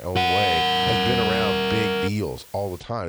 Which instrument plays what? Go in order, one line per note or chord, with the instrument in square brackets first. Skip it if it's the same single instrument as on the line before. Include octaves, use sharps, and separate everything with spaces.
[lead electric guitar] A#4 F#5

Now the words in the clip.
own way, has been around big deals all the time.